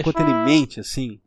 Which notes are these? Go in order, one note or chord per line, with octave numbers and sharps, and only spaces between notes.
E4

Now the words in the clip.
enquanto ele mente, assim.